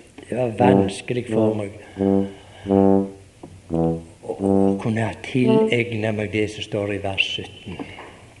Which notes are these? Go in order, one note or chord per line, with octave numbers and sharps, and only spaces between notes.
G2
A2
G2
G2
E2
G2
A3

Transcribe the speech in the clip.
det var vanskelig for meg å kunne tilegne meg det som står i vers 17.